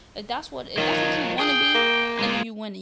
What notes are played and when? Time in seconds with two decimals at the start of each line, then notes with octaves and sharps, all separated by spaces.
0.78 D#3 F#3 F4
1.39 G#4 G5
1.74 A#3
2.19 G#3 F4